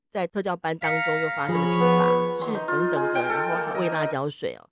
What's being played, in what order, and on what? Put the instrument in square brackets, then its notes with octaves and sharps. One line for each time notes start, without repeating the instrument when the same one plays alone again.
[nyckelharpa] F5 A#5 [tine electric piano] B6 C#7
[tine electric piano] F3 G#4 [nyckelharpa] C#5 B5
[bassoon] B3
[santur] C6
D#4
F4
G#4
G5
A4
A#3
D#5
D#4